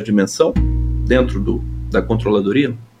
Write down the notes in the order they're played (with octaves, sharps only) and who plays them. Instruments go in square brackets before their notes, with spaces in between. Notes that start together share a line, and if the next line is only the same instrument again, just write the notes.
[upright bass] A#1 D#4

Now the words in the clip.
dimensão dentro do, da controladoria?